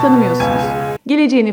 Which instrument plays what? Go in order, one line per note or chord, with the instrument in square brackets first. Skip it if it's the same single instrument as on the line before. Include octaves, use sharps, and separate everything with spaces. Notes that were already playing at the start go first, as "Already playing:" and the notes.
Already playing: [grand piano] B2 A5
B3
C#2 G#5
G#3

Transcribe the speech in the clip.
tanımıyorsunuz. Geleceğini